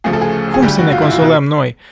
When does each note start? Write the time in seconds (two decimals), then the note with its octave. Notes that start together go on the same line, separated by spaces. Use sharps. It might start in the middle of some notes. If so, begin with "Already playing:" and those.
0.04 D2 C#3 F3 A3 G#4
0.13 A4
0.22 G#4
0.54 G#4
0.63 D2 D3 G3 G4
0.78 F#4
0.92 F4
1.02 E4
1.12 F4
1.21 B2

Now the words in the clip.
Cum să ne consolăm noi,